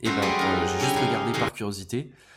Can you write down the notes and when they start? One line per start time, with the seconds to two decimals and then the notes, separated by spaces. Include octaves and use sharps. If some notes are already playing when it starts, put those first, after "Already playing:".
0.05 F#2 A3 F#4 C5 E5
0.22 F#3 G3 G#4 B4 D5
0.39 D#4 A#4
0.80 C#4 D4 E4 G4 G#5
0.96 C#3 D#4
1.34 A2 C3 E3 G#3